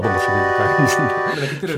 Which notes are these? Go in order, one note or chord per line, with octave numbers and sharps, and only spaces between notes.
F#4 G4 B4 D5 D#5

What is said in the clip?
bomo še videli, kaj. nekatere,